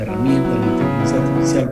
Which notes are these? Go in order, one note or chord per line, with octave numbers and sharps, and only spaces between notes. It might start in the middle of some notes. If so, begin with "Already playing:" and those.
F#3
B3 E4
F#3
B3 E4
C#3
E3 B3 E4
C#3
E3 B3 E4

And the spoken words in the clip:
herramientas de inteligencia artificial,